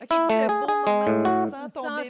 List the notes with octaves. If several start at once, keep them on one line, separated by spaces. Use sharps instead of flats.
E4
A3
G#4
G#4
G#3
A2
F#4